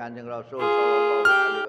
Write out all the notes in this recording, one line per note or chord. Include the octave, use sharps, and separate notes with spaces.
F4 G#4
G4 G5 F6